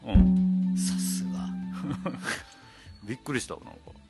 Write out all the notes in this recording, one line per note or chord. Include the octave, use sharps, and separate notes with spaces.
F#3 C4